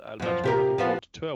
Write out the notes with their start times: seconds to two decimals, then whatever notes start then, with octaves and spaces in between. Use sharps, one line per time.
0.20 F#2 F3
0.44 C3 G4 A#4
0.78 F3 B3 F4